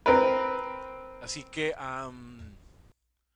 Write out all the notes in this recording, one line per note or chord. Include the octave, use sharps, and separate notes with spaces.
C4 A#4 B4